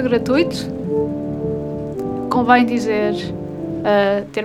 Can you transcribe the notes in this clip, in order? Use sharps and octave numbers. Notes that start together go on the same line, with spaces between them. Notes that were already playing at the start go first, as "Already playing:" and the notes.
Already playing: E2 D3 A3 C4
C5
D2 D3 A3 D4 A4
A4
B2 B3 D4 G4
G2 D3 F3 F4
E4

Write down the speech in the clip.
gratuito, convém dizer. Uh, ter